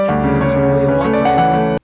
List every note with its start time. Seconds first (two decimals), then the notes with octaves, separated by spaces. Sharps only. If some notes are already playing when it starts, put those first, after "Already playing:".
Already playing: G3 D5
0.08 D2
0.24 C#3
0.40 C#3 C#5
0.56 C#3
0.73 D2
0.88 C#4 B4
1.01 C#5
1.05 A3
1.13 D5
1.21 A3 F#5
1.37 E3 F#5
1.54 A3